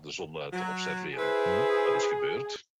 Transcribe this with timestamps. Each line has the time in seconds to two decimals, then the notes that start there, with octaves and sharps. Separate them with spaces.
0.52 F#3
1.18 E4 G#4 B4 C5